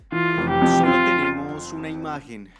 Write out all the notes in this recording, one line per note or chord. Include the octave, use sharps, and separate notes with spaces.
E3 F4
F1
G4
F2
C4 F4